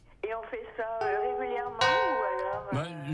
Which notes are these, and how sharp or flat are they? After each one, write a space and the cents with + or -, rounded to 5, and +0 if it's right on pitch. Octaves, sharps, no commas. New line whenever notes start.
G#4 +0 F#5 +30
C5 -20 F#5 +20 A#5 +0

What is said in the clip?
Et on fait ça euh, régulièrement ou alors euh, Bah,